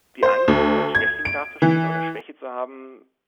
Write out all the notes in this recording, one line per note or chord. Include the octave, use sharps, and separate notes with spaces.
C5
D2
G#6
D7
E3